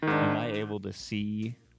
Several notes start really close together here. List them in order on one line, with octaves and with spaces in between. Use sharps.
D#3 G#2 D4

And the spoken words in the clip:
am I able to see?